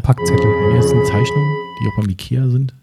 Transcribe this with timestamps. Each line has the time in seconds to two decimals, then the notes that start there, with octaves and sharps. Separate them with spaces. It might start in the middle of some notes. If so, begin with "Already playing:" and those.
0.18 F2 C#3 G#4 B5